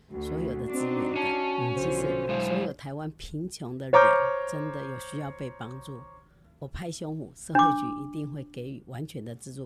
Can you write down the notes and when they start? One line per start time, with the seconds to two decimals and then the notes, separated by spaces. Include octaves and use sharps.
0.12 D2 F#4
0.72 C4 D4 D#4
1.16 C#4 A5
1.75 B1 D3 F3 C5
2.29 F#3 G#3 E4 F5
3.93 C5 C#5 A#5 D6 F6 G6
7.55 D4 D6